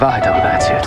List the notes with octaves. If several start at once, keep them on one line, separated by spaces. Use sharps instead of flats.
F#5
E5
F#5
E5
D5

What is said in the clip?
Wahrheit darüber erzählt.